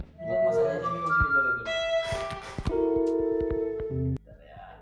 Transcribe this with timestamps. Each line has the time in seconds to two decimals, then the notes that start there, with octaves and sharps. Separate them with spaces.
0.16 E5
0.50 A#4
0.63 C#5
0.83 D6
1.09 F6
1.66 E5
2.12 G4
2.69 E4 F#4 A4 A#4
3.11 A4
3.90 E2 C3